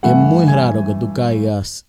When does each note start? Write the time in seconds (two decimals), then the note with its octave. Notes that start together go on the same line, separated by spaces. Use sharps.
0.03 G2 E3 A3 F#5
0.48 G#5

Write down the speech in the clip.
es muy raro que tú caigas